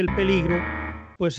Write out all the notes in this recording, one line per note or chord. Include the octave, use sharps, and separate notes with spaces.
C2
D#2 A2